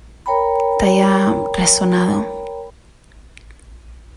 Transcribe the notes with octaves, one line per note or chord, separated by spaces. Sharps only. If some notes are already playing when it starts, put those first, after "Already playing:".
A#4 C#5 G5 A#5 B5